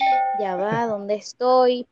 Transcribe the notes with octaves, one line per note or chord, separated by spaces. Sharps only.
G5
D#5
C5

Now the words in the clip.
ya va, ¿dónde estoy?